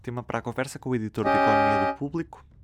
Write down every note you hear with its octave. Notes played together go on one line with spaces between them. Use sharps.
C#4 G4 D#5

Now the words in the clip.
Tema para a conversa com o editor de Economia do Público,